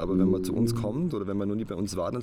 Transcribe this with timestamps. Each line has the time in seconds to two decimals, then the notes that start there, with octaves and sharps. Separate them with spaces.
0.09 F#2
0.56 A#2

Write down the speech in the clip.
Aber wenn man zu uns kommt oder wenn man noch nie bei uns war, dann